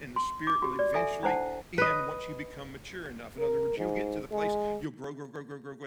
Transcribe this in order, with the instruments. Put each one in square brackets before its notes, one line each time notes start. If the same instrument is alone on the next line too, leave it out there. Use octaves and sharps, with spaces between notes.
[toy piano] C6
D6
F#4 G4
D5
A4 E5 G#5
D4 E4 C5 F#5 A5
[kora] B4 D#5
[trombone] A#4
G#2
G#3